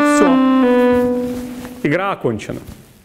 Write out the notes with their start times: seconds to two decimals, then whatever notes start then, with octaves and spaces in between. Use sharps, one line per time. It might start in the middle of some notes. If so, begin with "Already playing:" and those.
Already playing: D4
0.27 C4
0.63 B3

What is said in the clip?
все. Ігра окончена.